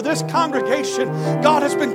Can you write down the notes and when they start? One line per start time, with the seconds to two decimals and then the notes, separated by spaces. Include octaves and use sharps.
0.10 D#3
0.34 C4
0.54 C5
0.92 G4
1.06 D#3
1.38 B3
1.60 F4